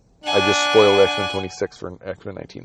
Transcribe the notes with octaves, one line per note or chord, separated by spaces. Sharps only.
D4 F#5 G#5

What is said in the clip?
I just spoiled X Men 26 for X Men 19.